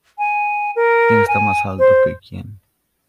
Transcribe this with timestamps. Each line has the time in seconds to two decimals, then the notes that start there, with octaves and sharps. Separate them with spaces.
0.18 G#5
0.76 A#4
1.28 G#5
1.79 C5